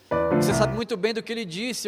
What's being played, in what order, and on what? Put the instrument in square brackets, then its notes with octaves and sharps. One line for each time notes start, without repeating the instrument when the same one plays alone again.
[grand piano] E2 B4 D5
D3 F3 A3
C2